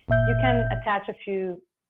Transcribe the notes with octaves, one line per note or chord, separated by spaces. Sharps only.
G1 A#2 E5 G6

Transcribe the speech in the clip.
you can attach a few